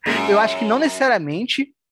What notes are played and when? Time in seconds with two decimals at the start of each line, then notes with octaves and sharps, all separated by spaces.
0.06 F#2 A#2 G#3